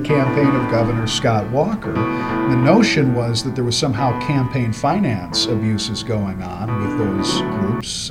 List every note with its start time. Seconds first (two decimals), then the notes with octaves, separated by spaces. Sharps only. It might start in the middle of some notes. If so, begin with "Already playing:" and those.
Already playing: D3
0.09 B2
0.26 A2
0.39 D3
0.44 B2
0.60 A2
1.84 A2
1.95 B2
2.20 B2
2.29 A2
2.63 A2
3.98 B2
5.32 A2
6.68 B2
6.85 D3
7.01 A2
7.18 B2
7.29 F#3
7.35 A3